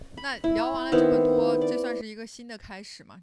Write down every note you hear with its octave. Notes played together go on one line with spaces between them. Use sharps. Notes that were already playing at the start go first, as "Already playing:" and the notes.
B5
E4
D#3 B3 C4 E4
D5